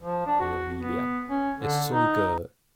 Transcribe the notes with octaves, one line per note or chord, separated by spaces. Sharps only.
F3
D4
F#4
B3
C#4
D3
D#4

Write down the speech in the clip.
很有力量。哎，说一个